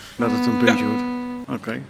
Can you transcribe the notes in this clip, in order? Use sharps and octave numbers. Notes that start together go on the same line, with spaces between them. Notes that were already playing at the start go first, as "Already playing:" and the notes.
B3